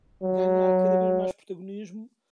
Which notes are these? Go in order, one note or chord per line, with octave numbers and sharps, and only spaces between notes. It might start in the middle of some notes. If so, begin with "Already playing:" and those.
F#3